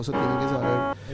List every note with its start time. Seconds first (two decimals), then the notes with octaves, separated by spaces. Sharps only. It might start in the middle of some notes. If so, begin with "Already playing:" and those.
0.12 C#2 C#3 G3 A#3 C#4
0.62 C#3 F#3 B3 C#4 E4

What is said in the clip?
Eso tienen que saber